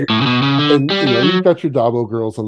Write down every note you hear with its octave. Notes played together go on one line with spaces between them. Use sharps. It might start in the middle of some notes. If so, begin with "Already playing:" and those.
A2
C#3
B2
C#3
D3
G3
G3
F#3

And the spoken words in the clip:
know, and you know, you've got your Dabo girls on